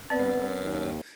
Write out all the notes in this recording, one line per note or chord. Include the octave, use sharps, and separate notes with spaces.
B3 C4 B4 D5
D#2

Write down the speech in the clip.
e,